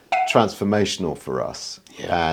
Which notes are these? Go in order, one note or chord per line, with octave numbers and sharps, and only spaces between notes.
E5 F#5 C7 D#7